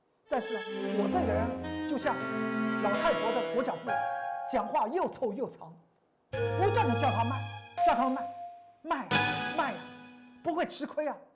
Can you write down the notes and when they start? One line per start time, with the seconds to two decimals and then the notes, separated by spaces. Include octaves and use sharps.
0.24 A4 G#6
0.63 G3 C4
1.07 F2 G#2 C4
1.63 D#4
2.02 C3 C#4
2.20 A3
2.93 E3 B3 D4 D#5
3.87 C#5 F5 G5 G#5
6.33 G#2 A#3 A#4 C5 G#5
7.78 F5
9.11 B3 B4 G#5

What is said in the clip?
但是我这个人就像老太婆的裹脚布，讲话又臭又长，不断的叫他卖，叫他卖，卖呀卖呀，不会吃亏啊！